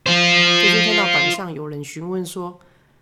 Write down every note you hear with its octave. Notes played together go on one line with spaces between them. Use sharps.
F4 C5